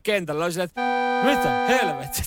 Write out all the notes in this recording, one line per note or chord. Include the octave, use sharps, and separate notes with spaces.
B3 G5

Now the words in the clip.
kentälle, oli silleen, että mitä helvettiä